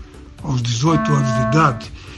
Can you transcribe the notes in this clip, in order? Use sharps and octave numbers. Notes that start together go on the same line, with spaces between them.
A3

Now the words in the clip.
aos 18 anos de idade,